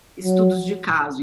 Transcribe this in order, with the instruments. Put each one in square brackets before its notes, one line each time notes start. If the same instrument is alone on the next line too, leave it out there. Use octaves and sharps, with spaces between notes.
[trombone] F#3